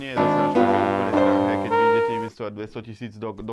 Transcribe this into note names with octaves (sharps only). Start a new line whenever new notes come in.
G#1 D4
G2 B3 F4
G2 D4 C5
A#4